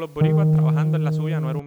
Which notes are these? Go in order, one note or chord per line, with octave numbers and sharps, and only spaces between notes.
D#3